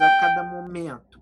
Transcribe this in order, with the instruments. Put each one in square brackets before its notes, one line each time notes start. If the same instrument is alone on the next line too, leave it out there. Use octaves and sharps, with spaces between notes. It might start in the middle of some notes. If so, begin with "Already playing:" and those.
Already playing: [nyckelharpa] G5